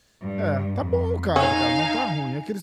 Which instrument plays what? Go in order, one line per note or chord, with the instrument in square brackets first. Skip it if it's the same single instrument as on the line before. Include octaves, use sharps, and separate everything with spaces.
[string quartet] G2
F2
[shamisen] C#4 [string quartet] D#4 F5 G#5